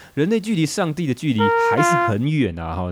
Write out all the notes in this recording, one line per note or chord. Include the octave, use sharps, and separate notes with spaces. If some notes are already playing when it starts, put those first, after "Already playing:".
A#4
F4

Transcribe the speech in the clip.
人类距离上帝的距离还是很远啊，哈。